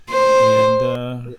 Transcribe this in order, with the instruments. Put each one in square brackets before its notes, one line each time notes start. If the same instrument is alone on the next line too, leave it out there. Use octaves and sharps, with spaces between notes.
[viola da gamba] C5